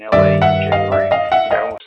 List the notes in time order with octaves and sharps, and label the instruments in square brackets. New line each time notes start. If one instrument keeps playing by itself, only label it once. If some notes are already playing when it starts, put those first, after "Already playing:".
[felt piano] G2 D#3 G3 [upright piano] D5 E5
[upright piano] E5 F#5
D#5 F5
D5 E5
D#5 F5
E5 F#5
D#5 F5